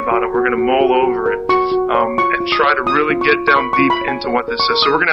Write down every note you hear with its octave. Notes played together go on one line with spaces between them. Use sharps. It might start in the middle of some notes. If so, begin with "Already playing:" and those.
Already playing: C#5 C#6
F#4
F#4
F#4
F#4
F#4
A#4
F#4 C#6
F#4
C#5
F4 C#6
F4
D#6
C#5
F4 D#6
F4
C#6
F4
C#6
A#4 B5
C#6
F4
B5
C#5
G#5
C#5
A#4
C#6
A#4
D#6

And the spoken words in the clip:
about it. We're going to mull over it um, and try to really get down deep into what this says. So we're going